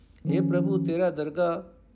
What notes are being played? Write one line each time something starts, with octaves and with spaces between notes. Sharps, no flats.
D#3 F3 C#4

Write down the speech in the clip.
हे ਪ੍ਰਭੂ ਤੇਰਾ ਦਰਗਾ